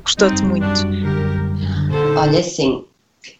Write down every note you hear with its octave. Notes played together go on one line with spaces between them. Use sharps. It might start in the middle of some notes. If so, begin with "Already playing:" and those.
G3 C4 D#4
F#2
G3
F#2 D4 F#4
F#2
F#2
D3 G4 A#4
F#2
F#2
F#2
F#2
D3
A#2 A4 C5
D#4
D#4